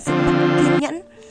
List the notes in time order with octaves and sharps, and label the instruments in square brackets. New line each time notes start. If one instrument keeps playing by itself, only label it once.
[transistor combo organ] D3 F3 C4